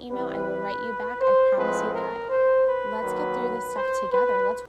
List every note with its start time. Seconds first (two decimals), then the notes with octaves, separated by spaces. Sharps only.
0.11 E3 G3 C4 B4
1.21 C5
1.57 A2 F3 G#3 C4 B4
1.93 A#4
2.30 C5
2.66 B4
3.03 D#3 F#3 A#3
3.76 C5
4.12 B4